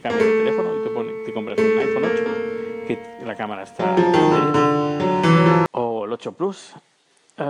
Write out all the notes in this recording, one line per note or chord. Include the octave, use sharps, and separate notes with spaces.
A#3
A3
A3
A3
A#3
A#3
F#3
F3
D#3
D3
D3
F#3
E3
F#3
F3